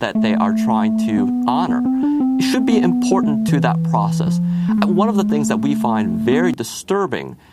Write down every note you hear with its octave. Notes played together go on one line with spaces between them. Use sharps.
A3
B3
B3
C4
D4
C4
B3
A3
E3
F3
A3
G#3
A3
B3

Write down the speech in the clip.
that they are trying to honor should be important to that process. Uh, one of the things that we find very disturbing